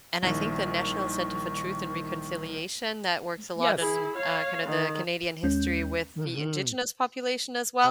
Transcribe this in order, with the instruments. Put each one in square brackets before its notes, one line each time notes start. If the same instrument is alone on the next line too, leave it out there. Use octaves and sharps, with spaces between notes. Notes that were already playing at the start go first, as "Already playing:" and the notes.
[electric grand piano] A#1 D#3 [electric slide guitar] G3 E4 E5 [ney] C#6
[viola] E4 G#4
C#5 F5
D#3
[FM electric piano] D#2 G#3 C#4 G6